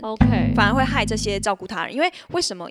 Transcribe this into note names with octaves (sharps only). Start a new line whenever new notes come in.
G#1 A2 B3